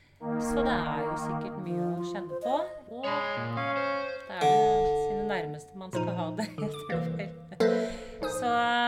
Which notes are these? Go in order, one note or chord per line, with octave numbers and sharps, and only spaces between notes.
D#3 A#3
F3
F4
C5
D#5
G#3 C#5 B5
A#2
C#4 F5
C5
D3
A#2 F3 D#4
D3
D6
C2 E3 A#3
F#3 A#3 A4 B4 C5 E5
A#1 G#2 C5 D#6